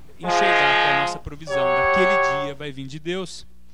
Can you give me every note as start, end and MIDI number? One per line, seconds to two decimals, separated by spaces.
0.24 1.11 53
0.24 1.11 56
1.49 2.47 54
1.49 2.47 67
1.49 2.47 73